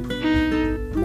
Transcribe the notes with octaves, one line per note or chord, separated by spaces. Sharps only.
D#4